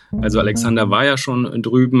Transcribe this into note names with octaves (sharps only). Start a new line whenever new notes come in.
G#3
B1 A3
A2
A#3
A2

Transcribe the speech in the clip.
also Alexander war ja schon drüben.